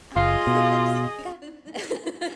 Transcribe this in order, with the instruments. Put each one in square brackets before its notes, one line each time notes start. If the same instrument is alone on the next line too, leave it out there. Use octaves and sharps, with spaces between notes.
[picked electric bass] F#1 [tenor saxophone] F4 [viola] G#4 D#5 [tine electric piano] F5 C6
[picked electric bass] B2